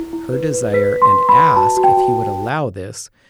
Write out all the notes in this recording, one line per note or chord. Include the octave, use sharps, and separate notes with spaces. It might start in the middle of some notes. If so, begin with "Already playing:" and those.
Already playing: E4
E4
B4
B4
B4 B6
B4
C6
B4
B5
B4
F#4 A5
F#4
G5
F#4
F#4